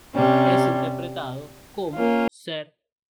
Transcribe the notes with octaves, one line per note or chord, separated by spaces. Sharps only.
C3 G3 C#4
A#3 C#4 F4